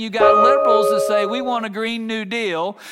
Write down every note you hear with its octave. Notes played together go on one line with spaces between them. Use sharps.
G#4 C#5 D#5 D#6